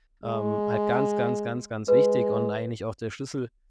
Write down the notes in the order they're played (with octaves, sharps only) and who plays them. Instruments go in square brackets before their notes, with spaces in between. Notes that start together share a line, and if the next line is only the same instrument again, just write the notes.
[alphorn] G#3
[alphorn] G#3 [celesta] B4